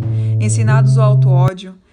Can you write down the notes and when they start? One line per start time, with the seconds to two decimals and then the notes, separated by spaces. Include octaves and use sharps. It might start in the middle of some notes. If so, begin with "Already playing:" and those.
Already playing: A2
0.66 C3